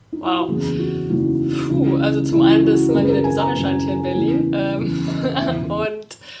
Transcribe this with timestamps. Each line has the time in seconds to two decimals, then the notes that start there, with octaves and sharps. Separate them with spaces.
0.12 D#4
0.24 E4
0.36 F#4
0.48 F#1 E2 C#3 E3 G#4
0.79 F#4
1.09 F#1 E2 C#3 E3 D#4
1.71 C#2 C#3 E3
2.32 C#2 C#3 E3 E4
2.63 F#4
2.89 A#4
2.94 G#1 F#2 C#3 G#4
3.03 B4
3.08 A#4
3.24 G#5
3.39 A#5
3.54 G#1 F#2 C#3 B4
4.16 F#1 E2 C#3 E3
4.77 F#1 E2 C#3 E3
5.08 D#5
5.38 E1 E2 C#3 E3 E5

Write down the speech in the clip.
Wow. Puh, also zum einen, dass mal wieder die Sonne scheint hier in Berlin ähm, und